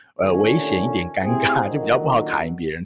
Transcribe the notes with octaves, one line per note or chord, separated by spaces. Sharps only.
D#2 A#2 D3 A3 C#4
A2 G3 C4 E4 G#4
D#2 A#2 D3 D#3 F#3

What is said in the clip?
呃危险一点，尴尬， 就比较不好卡赢别人。